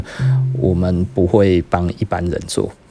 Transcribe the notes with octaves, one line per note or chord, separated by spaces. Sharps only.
C3 F4